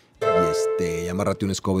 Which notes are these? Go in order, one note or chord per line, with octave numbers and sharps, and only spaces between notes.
A4 C5 E5